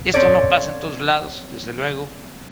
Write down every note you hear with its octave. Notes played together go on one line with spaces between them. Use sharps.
F#3 C4 C#4 A4 C#5 D5